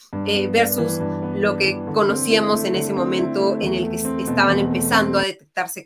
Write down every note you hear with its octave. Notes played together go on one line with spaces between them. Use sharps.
G2
B3
D4
E3
G2
B3
D4
E3
D3
C4
E4
A3
D3
C4
E4
A3
E2
A3
C4
B2
E2
A3
C4